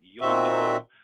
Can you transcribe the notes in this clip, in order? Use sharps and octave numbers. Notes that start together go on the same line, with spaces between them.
A#2 D#3 C4 F#4 E5